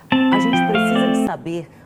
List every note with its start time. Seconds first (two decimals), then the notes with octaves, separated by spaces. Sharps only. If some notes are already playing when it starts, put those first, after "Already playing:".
0.12 C4 A5
0.32 F3 B5
0.53 F3 G5
0.74 A3 F5
0.95 C4 D5